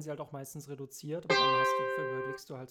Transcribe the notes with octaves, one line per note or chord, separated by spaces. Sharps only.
G4 C5